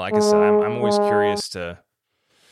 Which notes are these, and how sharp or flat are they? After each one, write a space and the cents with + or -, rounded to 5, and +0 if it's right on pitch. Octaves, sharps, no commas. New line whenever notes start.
G#3 +15
G#3 -15